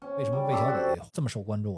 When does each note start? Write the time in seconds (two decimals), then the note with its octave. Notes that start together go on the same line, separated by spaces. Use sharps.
0.02 C#4
0.33 G3
0.51 A4 B5 C#6 D6
0.68 C4 F#4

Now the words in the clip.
为什么魏小李这么受关注？